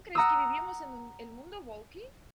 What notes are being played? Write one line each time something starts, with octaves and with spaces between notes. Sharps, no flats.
F#5 A#5 D#6 E6